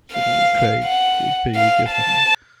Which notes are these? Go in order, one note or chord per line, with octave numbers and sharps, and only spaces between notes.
F5
F#5
F5
A5